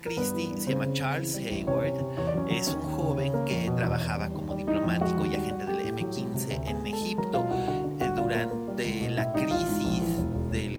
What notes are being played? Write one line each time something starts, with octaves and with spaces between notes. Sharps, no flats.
A#4
G2 B3 B4
E3
G2
C#3 C4 C5
C#3
C#3
E3
G3
A1
C3 C#4 C#5
C3
C3
E2 C#5
D5
F#3 C#4 C#5
F#3
D#2 C#4 C#5
D#2
C#3
C#3
A#3
F2
B2
E2
E2
G3
D#2
G3
E3 D#4 D#5
F2
G#3 F#4 F#5
D#2
G3
G3
A3 G4 G5
A2
F#3
G#3
C3
D2
B3 G#4 G#5
G#3
A4 A5
G#3
F#3 A#4 A#5
B2 F4 F5
C2 F#4 F#5
D3 F#4 F#5
D3
G1 F#4 F#5
A#2 F4 F5
A#3
A#3
G3
C#2
B2
A2 E4 E5
G3 D#4 D#5
A1 F4 F5
G#2
A#1
E3
E1
E1
E1